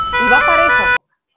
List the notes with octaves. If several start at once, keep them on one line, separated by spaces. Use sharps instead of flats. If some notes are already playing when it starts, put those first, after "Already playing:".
Already playing: E6
B4
F#6
D5
B4 A6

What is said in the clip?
Y va parejo.